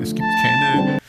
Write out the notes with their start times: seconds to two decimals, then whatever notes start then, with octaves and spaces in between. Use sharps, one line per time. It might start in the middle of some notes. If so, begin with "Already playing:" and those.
Already playing: D3 F3 A3
0.22 A5
0.74 D3 G3 C4